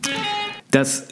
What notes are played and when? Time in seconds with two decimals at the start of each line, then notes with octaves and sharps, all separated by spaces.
0.05 C#4
0.14 A4
0.24 G#4